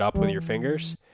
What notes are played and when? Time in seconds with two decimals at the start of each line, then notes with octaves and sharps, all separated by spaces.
0.15 E3 G3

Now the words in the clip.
up with your fingers.